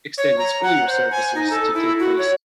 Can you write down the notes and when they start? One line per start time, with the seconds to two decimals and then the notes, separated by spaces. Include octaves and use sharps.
0.18 C#5
0.38 A#5
0.63 F#5
0.87 C5
1.11 G#5
1.35 D#4
1.50 A4
1.74 E4
1.99 F#4
2.18 C#5